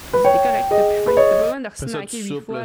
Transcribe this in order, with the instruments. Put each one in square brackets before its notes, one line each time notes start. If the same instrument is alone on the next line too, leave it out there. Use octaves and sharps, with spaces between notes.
[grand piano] B4
[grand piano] C#5 [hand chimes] G5
[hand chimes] G#4 [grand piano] D#5
[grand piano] B4
[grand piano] C#5 [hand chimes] D#5